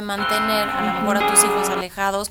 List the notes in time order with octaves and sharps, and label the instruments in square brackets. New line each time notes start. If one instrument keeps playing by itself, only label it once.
[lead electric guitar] C#3 C4 [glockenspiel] E6 F#6 G7
[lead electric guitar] F#2 G3 [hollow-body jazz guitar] G#4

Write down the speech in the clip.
mantener a lo mejor a tus hijos alejados